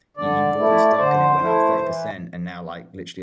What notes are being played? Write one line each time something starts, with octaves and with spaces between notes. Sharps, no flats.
D3 D5
A3 E4
D3 C5
A3 E4
E3